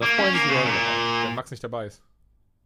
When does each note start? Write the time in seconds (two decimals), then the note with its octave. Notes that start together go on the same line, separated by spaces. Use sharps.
0.03 A#3
0.18 C#4
0.34 A#3
0.49 C#3
0.66 A#2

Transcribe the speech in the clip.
Da freuen sich die Leute doch auch. Wenn Max nicht dabei ist.